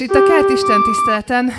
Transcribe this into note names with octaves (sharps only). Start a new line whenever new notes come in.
G4
D6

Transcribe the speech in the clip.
itt a Kert Isten tiszteleten